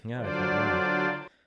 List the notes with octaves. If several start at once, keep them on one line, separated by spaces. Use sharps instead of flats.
D3 F#3 D4 F4 C5 D5